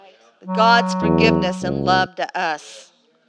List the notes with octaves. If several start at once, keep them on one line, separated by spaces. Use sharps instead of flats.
F#3
E2
C#2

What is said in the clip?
God's forgiveness and love to us.